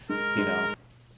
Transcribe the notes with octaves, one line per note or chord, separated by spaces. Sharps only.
G#3 A#4
G#3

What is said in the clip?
You know,